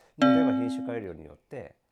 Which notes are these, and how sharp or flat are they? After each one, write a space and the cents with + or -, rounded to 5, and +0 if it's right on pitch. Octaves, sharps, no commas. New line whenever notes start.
C4 +0 D5 -10 F5 +0